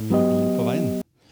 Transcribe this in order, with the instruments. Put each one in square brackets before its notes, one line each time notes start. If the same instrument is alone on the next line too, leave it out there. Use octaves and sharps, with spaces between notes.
[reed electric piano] F#3 B3 G4 D#5